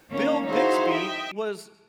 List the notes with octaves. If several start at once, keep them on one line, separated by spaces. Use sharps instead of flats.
D#3 A#3 C#4
D#4 E4 F#4 G#4 C5 F5
D#5 E5 G5